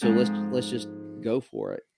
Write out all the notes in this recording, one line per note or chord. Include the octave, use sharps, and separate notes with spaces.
G#2 F3 G#3 C4 D#4 A4